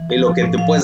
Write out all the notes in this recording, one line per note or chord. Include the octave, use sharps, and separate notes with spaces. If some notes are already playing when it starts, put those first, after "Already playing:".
Already playing: E3
F3
F3
A2
F3 F5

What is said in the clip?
y lo que te puedes